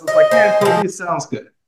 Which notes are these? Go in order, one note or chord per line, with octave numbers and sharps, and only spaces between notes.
D#5
C5 G#5
D#3 F3